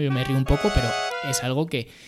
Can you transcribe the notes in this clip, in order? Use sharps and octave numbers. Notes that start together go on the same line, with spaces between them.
G4 C#5
G#4 C#5 D#5 E5 F#5
B4 F5